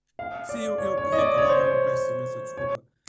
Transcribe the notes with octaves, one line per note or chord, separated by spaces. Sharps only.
F5
D5
C#5
C#5
D#5
D5
C#5
C5
C#5
C#5